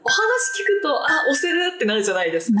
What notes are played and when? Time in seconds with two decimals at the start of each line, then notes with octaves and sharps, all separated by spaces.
0.08 G6
1.08 A6